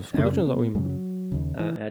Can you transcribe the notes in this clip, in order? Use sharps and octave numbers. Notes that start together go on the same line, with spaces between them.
C#4
F#2 C#3 B3
C#4
B3
F#2 C#3 G#3
E3
F#3
D#2 C#3
E3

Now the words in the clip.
skutečně jo. zaujíma. Já